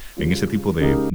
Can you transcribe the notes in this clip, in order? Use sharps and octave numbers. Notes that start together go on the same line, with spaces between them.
C#3 G3 C#4 F4
C#3 G#3 D#4 G4 A#4